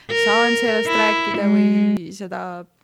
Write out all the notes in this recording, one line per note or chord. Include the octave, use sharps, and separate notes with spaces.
A#4
E4
G#3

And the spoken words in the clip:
saan sellest rääkida või seda